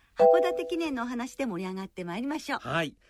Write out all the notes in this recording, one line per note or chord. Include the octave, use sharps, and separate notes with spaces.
B4 E5 G5